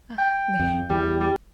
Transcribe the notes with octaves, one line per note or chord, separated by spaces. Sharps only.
G5
F2
E2 G3
G3